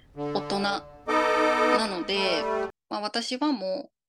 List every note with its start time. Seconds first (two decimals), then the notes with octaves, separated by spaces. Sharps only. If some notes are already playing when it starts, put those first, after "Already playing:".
0.16 D3
1.08 B3 D#4 A4 D#5 D6
2.15 G3 A3